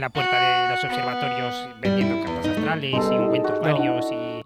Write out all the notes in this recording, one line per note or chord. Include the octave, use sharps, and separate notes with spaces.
F#4
B3
G3
E4
E2
D#4
A3
G3 G#3 B3 D#4 A4
E4 G4 D#5
D#4 G#4
F#4
D4 E4 F#5